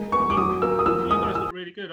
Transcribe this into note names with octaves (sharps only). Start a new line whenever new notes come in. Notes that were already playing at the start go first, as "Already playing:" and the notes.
Already playing: G#3 A#3
B3 C#6
D6
F#3 D#6
A#3 E6
D#6
F3 E6
G#3 D#6
D#6
E6